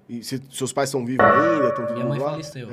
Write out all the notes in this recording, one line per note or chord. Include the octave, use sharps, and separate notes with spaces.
C#5 D5 C#6 E6 F#6 A#6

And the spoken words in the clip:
E se, seus pais estão vivos ainda? Estão Minha mãe lá? faleceu.